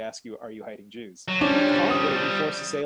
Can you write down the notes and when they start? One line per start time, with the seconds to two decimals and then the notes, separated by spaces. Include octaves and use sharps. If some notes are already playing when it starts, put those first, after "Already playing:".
1.28 F#3
1.41 F3 G3 C#4 D4
1.90 D#6